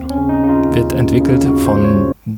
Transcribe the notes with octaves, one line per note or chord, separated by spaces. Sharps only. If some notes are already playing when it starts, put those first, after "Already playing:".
Already playing: D#2 C4
C#4
C#3
D#4
C#3 D#4
F4
D#2
D#2
C#3
C#3 F#4
C5
D#2
C#5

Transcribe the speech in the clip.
wird entwickelt von